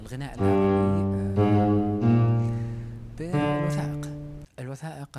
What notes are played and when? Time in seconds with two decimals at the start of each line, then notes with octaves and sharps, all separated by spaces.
0.39 G2
1.37 G#2
2.02 A#2
3.33 D3